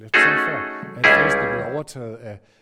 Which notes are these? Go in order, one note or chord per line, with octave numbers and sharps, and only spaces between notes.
A3 C#4 D#4 F#4 G#4 A4
C#2 G3 C#4 E4 G#4